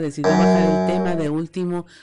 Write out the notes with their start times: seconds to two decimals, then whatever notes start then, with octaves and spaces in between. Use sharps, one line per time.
0.24 F#2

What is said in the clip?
decidió bajar el tema de último